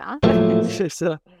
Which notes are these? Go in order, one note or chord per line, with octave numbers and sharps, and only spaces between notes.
A2 F3 F#3 A3 A#3